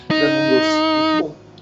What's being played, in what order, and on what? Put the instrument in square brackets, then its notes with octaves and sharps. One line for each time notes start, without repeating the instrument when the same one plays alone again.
[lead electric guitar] D#4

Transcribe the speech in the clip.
dando um doce. Muito bom.